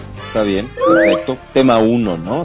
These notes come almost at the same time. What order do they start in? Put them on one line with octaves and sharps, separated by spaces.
B4 C5 E4 D5 D#5